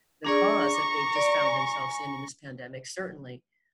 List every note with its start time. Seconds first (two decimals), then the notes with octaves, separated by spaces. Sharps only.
0.25 D4 G#4 D5 A#5 C#6
0.74 D6
1.16 D5
1.46 G#5